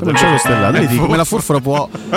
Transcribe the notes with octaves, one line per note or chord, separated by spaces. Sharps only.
A#4 B4 C#5 G#5 A5
C3 C4 D5 E5
A#2